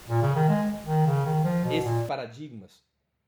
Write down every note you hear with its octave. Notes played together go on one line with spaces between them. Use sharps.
A#2
C#3
D#3
G#3
D#3
C#3
D#3
F3
B2
A#2